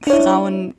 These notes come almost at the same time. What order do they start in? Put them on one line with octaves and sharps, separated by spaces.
D4 C#5 E4